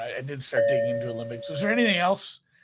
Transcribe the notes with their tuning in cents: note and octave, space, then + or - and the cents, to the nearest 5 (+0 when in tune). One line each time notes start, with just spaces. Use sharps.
C#5 +40